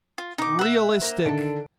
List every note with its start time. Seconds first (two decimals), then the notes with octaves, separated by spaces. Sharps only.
0.18 F4
0.38 B2 D#4 A#5 D6
0.59 E5 F#5
1.01 A#3 A#4 C5
1.26 D3 D#3 D4 A4 D7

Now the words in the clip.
realistic,